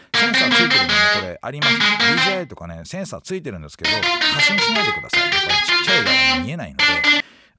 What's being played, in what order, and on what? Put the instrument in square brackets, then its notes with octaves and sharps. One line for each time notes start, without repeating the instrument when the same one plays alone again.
[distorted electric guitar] A#3
C4
A#3
C4
G#3
A#3
G#3
A#3
C4
D#4
F4
D#4
D4
A#4
G#4
F4
G4
G#4
F4
A#3
C4
D4
D4